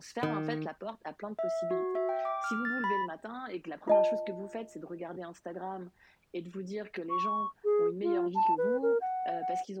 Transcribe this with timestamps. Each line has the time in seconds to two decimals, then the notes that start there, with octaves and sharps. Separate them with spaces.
0.23 D#3
1.39 E5
1.71 F#4
1.95 E5
2.09 G5
2.25 D6
2.44 F6
2.65 A6
2.84 B5
3.87 F4 D#5 A5
7.10 C#6
7.64 G#4
8.02 F4
8.36 A5
8.58 B4
8.82 A#4
9.01 F#5
9.41 F#5